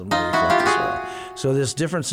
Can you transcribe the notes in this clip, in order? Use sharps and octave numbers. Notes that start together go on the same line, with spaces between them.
D#4 F4
E4 F#4
F4 G4
G4
F#4 G#4